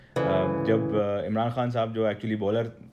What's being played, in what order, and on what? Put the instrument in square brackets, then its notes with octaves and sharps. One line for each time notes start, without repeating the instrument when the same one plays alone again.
[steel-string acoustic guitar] D2 C#3 E3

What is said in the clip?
जब इमरान खान साहब जो एक्चुअली बॉलर